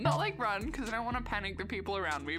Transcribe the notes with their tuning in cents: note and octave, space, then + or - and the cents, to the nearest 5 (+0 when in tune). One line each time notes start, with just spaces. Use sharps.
D3 -20 E5 +5 A#5 -45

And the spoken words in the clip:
Not like run, because I don't want to panic the people around me.